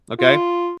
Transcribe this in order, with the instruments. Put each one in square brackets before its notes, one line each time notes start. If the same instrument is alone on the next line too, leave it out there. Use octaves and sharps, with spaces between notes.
[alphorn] F4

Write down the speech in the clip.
Okay.